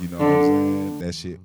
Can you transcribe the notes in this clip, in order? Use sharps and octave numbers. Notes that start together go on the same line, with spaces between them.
D3